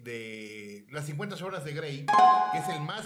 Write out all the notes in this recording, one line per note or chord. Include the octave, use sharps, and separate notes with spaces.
G#5
C6
F#5